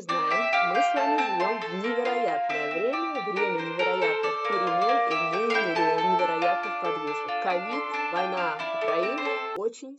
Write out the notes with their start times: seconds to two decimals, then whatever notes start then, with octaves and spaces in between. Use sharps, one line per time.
0.09 C4 D5
0.30 G4 E5
0.53 G4 F5
0.75 F4 G5
0.96 A3 A5
1.18 C4 A5
1.40 A3 C6
1.62 A4
1.84 A#3
2.05 F4
2.28 A#3
2.49 C4 E5
2.71 C4
2.93 G4 D5
3.15 G4
3.36 D4 A#4
3.58 D4 C5
3.79 A4 A#4
4.02 A4 C5
4.23 A4 D5
4.45 A#3
4.52 D5
4.67 F4
4.82 D5
4.89 A#3
5.11 G4 E5
5.33 A3 G5
5.50 F5
5.54 E4 G5
5.75 A3 A5
5.98 A4
6.19 D4
6.42 F4
6.63 D4
6.84 A4
7.07 D4
7.28 F4
7.50 D4
7.71 A4 C6
7.94 D4 A5
8.16 F4 G5
8.37 D4 F5
8.59 E4 D5
8.81 A3
8.88 D5
9.03 C4
9.18 C5
9.25 A4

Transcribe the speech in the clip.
знаем, мы с вами живем в невероятное время, время невероятных перемен и невероятных подвижек. Ковид, война в Украине очень